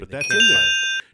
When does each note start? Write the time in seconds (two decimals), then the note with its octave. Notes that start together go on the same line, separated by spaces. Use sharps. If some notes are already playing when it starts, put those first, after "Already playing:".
0.21 D#7
0.31 G6
0.40 F7